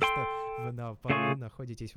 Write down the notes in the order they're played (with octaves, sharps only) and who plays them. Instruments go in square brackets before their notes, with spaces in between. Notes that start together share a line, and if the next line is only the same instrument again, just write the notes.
[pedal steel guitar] A4 G5 C6
C#3 A3 F4 G#4 C#6